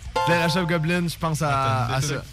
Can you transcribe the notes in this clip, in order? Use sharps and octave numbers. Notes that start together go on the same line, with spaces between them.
C5 F5 A5